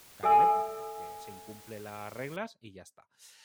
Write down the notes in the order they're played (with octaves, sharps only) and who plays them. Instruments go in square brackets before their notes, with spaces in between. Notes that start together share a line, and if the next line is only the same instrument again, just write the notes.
[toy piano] A4 D5 E5 G#5 E6